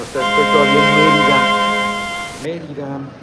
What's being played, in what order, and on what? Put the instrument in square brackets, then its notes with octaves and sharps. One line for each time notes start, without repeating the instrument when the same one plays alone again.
[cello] G#3 C5 [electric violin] F5 C6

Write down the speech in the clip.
Estoy todavía en Mérida. Mérida,